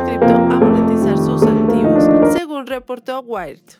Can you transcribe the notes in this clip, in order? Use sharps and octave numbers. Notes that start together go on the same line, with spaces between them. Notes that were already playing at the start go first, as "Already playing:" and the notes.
Already playing: F2 C4
C3 F3 A#3
F2 A3
D#3 G3
D2 A3
A#3
D3 F3 D#4
D4
A#4